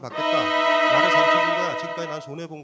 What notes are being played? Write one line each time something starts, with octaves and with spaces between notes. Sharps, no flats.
D#4 B4 D#5 E5 B5